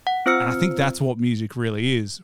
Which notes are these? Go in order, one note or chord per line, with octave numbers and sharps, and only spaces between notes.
F#5
C4 F4 C5 E6 F6 C#7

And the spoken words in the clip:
And I think that's what music really is.